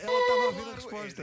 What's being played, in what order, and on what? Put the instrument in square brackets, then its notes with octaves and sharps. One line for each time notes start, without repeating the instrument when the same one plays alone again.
[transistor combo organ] B4